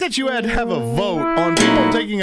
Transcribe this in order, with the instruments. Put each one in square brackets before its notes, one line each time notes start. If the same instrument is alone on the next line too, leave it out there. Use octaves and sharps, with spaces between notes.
[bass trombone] A#3
[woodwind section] E4
[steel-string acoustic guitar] A#2 F#3 [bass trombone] A3 [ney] D#4